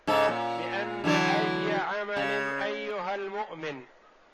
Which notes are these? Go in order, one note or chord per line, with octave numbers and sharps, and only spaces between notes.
G#2 C#3 A4
A#2
D3 E3 F#3
C#3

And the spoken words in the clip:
بأن أي عمل أيها المؤمن